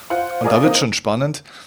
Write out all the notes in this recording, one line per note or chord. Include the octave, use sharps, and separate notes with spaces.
F4 C5 F#5
F4 G#4 A#4 D5 D#5 D#6
A#3 C4 D#4 F4